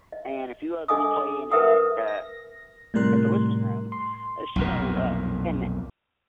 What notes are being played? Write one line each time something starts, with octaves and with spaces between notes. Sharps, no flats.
D#5
D4 A4 D#5 G#5 D6 D#6
A#4 B4 E5 G5 D#6
A#6
A2 C3 G3 A#4 C6 F#6
C6
B1 F2 A#2